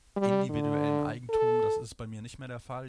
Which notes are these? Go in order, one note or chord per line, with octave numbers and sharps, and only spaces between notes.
G3
D3
A4